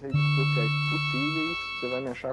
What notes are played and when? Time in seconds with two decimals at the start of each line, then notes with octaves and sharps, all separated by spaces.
0.14 D3 C#6 E6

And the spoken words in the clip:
redes sociais possíveis, você vai me achar